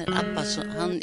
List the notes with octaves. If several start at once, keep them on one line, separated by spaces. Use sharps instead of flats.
F#3
G#3